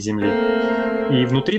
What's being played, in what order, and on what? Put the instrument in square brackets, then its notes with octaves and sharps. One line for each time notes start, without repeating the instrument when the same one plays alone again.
[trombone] A3 [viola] A#3 [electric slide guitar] C4 [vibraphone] A4 C5 A#5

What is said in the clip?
Земли. И внутри